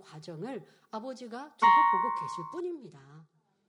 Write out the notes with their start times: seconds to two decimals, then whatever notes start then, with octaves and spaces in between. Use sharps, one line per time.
1.62 A#5 C6 C#6 F#6